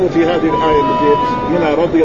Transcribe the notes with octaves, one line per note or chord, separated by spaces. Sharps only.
G4
B5
D#5
B3
D4